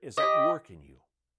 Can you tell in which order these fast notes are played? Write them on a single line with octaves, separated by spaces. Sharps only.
D#5 B5 G4